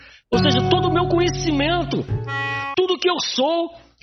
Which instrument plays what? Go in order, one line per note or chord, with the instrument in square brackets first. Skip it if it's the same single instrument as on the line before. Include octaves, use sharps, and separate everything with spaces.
[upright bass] G#1 [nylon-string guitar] C#3 F#3 [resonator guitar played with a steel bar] F#4
[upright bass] A#2 D4 [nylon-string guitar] G#4 A4
[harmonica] C#4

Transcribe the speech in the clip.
Ou seja, todo o meu conhecimento, tudo que eu sou,